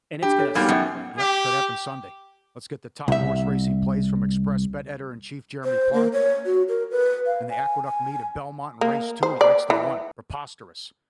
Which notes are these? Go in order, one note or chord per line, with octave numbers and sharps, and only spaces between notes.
D4 G4
A4 C#5
F#3 G3 A#3 B3 D#4 G#5
F#2 G5
G4
C2 E5
C5
A#3
C#5
F#4
A#4
B4
F5
G#5
G#5
A#3
C5
D5
E3